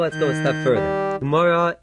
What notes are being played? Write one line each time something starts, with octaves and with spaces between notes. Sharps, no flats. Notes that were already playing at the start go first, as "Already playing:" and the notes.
D#3 G6
G3 G4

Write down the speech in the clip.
let's go a step further. Gemara